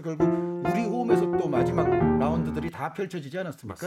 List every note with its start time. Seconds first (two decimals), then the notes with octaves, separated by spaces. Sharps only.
0.20 F3 E4
0.65 F3 F4
1.10 F3 F#4
1.33 F#4
1.55 E1 F4
1.78 F4
1.85 F#4
1.92 F4
2.00 D#2 G4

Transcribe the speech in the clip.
결국 우리 홈에서 또 마지막 라운드들이 다 펼쳐지지 않았습니까?